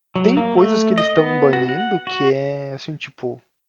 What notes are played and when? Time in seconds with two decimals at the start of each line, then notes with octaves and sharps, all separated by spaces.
0.16 F#3
0.37 A#3
0.58 A3
0.98 D#5
1.17 B3
1.53 F#4
1.69 F#5
2.07 F#4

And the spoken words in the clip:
Tem coisas que eles estão banindo que é assim, tipo,